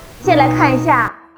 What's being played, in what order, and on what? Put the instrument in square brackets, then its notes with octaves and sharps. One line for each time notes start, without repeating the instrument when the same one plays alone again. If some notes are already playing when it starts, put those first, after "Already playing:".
[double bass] B2 D#4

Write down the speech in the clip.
先来看一下